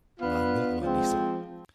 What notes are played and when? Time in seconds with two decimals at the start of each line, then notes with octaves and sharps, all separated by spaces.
0.20 B3 D4 F4 B4
0.81 F3 G#3 C4